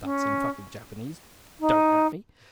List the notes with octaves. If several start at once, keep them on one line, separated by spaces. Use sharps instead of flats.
C#4
D#4